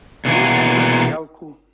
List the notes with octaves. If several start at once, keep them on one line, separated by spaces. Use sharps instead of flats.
B2 E3 A#3 G#4